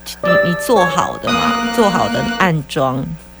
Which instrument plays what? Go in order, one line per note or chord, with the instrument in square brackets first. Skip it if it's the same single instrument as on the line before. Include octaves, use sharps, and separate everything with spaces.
[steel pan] D5 E6
C#5
[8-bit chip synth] A#3 F#6 [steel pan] D#6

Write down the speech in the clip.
你你做好的吗？做好的暗装？”